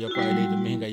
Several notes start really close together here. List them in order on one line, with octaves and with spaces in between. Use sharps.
F#4 E4 G3 F#3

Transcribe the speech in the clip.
joka ei liity mihinkään